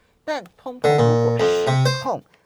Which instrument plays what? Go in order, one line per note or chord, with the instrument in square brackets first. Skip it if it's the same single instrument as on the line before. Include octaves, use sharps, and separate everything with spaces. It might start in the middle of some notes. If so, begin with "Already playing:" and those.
[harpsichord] D3
A#2
F2
C3
C5